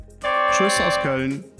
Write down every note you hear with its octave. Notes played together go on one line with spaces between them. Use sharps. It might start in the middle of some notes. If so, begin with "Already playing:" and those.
C4 C#5 D5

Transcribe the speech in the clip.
Tschüss aus Köln,